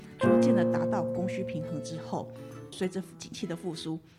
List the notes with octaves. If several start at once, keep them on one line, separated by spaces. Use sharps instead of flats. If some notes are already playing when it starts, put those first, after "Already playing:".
A#2 C5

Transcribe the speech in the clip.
逐渐的达到供需平衡之后，随着景气的复苏，